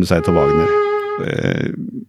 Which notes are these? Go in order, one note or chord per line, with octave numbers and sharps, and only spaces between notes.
G#4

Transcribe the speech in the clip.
du si, til Wagner. Eh,